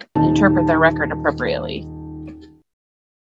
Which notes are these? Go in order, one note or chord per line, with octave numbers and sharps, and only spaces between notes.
D#1 D#4 A5